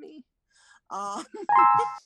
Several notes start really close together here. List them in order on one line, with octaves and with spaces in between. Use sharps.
G#5 A#5 C6 E6